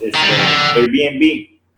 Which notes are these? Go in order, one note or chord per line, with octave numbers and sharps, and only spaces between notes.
D#3
G3
D3
F2
D3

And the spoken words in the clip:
esto, Airbnb, y,